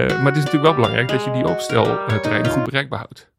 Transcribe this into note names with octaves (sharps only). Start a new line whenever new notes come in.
F#4
D5
G3
F5
G#3
F#4
A#4
G3
C#5
D#4
F4